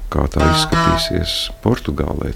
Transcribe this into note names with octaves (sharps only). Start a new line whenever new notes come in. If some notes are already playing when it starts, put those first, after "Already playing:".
D#3
E3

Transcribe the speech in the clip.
kā tā izskatīsies Portugālē.